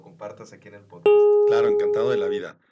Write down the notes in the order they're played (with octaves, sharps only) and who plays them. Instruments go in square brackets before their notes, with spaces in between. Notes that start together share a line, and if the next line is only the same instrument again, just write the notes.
[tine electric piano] G#4